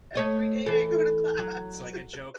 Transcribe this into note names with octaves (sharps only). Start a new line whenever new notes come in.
A3 C#5 D#5
E3 A4
F#3